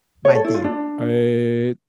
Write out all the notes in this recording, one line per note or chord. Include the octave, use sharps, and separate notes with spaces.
C#5
A4
E4
F4
D4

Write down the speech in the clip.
卖地，呃。